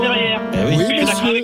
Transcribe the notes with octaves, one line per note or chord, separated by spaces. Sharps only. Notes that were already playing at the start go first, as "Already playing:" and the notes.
Already playing: G3 A3
A3
A#3
A3
A3
G3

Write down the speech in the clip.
derrière. Eh oui. Oui, monsieur.